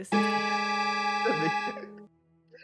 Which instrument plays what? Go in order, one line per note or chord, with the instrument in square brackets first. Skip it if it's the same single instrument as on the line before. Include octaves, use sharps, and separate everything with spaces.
[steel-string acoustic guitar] G#3 A4 D5 [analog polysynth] G#5 B6 E7 [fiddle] D6